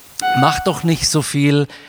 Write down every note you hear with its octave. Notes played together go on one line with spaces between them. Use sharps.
F#5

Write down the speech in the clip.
mach doch nicht so viel,